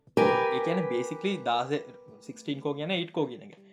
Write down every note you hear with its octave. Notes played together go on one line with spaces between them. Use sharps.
G4 A#4 B4 G#5